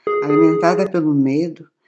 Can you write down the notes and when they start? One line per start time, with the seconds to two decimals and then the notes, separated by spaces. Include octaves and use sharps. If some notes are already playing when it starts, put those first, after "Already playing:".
0.07 G#4
0.30 G#4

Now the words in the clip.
alimentada pelo medo,